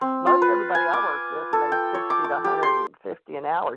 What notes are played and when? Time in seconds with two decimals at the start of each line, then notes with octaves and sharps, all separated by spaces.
0.01 C4
0.27 F4
0.42 B4
0.75 G#5
0.93 D6
1.53 A4
1.72 G5
1.94 C#5
2.10 D6
2.24 D6
2.44 G4
2.63 C6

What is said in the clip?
most everybody I worked with made 60 to 150 an hour.